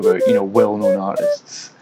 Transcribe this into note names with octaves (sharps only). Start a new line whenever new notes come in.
A4
C5
B4
B4
C#5
D#5
D5